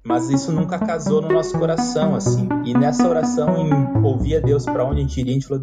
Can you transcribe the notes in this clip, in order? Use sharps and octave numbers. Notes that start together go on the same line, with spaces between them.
E4
C#4
F#3
A3
G3
F#4
E3
B3
G3
B2
D4
B3
B3
B3
F#3
C#4
A2
B1
B2
D4
D2